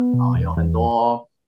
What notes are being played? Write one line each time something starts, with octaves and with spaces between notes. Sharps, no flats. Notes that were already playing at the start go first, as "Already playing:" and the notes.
Already playing: B3
B2
E2
E2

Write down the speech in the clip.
啊，有很多